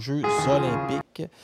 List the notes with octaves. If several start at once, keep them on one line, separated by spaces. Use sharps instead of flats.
G#3 G#4
D#2
F3
C#3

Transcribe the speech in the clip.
Jeux olympiques.